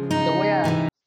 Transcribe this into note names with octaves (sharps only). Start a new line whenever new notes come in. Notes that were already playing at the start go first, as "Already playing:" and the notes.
Already playing: C#3 F3 G#3
D#4
C3 E3 G#3